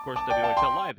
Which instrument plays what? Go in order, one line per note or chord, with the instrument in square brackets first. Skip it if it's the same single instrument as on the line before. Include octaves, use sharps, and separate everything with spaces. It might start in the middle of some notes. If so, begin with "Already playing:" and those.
Already playing: [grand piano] A5 D6
A5 D6
D5 G5
F5 A5
G5 C6